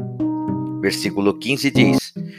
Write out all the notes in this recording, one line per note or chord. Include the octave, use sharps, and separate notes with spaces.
D#4
C3 G#3 C#4 F4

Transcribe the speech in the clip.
Versículo 15 diz: